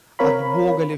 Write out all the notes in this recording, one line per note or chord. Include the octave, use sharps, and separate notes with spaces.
C4 A#4 C#5 F5 B5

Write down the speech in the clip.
от Бога ли